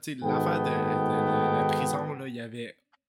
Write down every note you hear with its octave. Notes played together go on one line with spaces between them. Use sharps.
G#2 D#3 B3 F#4 A4 G5